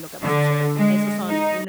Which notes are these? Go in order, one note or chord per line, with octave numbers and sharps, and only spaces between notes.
D3
G#3
D#4